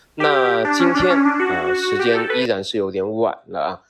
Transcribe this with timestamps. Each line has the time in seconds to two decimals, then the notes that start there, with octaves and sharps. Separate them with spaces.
0.20 G4
0.65 D4
0.80 C#4
0.95 D4
1.10 C#4
1.25 D4
1.40 F#4
1.99 G4
2.14 A4
2.30 B4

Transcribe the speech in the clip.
那今天，呃，时间依然是有点晚了啊，